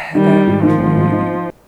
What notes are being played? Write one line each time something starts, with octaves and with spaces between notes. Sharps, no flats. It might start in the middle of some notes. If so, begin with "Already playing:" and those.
D#3 G3
D#3
G#2
D#3 F3
G#1
G#2
D#4